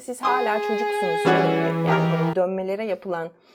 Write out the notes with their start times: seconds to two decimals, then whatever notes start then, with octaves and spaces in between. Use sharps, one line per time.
0.23 G#4 C6 D#6
1.25 E3 G3 C#4 F#4
1.88 D#3 G4 A#4